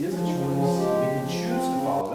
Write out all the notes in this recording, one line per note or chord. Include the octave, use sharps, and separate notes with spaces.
F3 C#4
D#4
C#3
F4
F3
G#4
G#3 G4
C#3
F3
C4
C#3